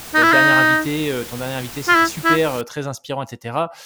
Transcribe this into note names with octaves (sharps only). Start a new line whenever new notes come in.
D#4
E4
D#4
F4
E4
E4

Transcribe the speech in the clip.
euh, dernier invité, euh, ton dernier invité, c'était super, très inspirant, etc.